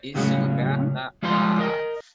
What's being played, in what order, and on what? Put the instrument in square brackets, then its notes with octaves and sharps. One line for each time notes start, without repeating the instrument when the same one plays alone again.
[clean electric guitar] C#2 A2 C#3 F#3 C#4
F3 G3 G#3 F4 C5 C6
A#4 D#5